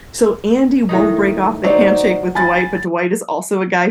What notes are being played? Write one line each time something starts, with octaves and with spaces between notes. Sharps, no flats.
A2 D#3 D#4
F#3 D#4 C5 D5
G#5 B5 A6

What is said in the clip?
So Andy won't break off the handshake with Dwight, but Dwight is also a guy